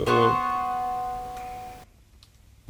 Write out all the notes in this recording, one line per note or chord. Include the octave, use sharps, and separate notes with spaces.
B3 C5 F#5 C#6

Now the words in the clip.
Also,